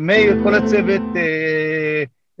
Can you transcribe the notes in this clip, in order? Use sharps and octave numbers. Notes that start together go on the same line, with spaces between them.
E2 C3 E3 B3
A3
B3
C4
A3